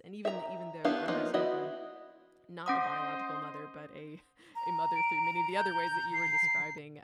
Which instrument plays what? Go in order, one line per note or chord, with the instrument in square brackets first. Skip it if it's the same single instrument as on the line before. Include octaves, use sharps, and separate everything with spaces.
[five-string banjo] E5 A#5
B3 D4 E4 G4 F5
F3 A#3 B3 C#4 D#4
B3 E4 F#4 D#5 E5
[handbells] C#4 F#5 D#6 [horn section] C5 D#5
[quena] A#5
[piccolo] D7
G6
C7